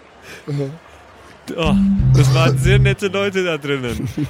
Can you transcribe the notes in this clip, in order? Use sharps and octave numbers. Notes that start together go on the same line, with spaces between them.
C#2 G3
A#1 C3
C2 C3